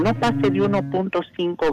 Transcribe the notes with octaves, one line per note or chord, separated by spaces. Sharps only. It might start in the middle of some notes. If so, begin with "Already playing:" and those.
Already playing: A#2
D#4
C#3 C#4
C#3